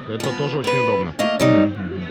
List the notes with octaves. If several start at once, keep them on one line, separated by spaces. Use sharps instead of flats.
F3 B3
B3 B4
A3 A#3 D#5 F5
F#3 G3 D#4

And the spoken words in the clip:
Это тоже очень удобно. Мгм.